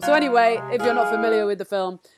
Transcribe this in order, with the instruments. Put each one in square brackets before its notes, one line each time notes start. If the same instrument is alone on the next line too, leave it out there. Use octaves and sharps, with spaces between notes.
[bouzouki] F#3 F5 [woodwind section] A#3 F4
[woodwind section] E5 F#5 D6
C3 G#3
[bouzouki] G#3 G#4 [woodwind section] E4 F5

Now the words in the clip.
So, anyway, if you're not familiar with the film,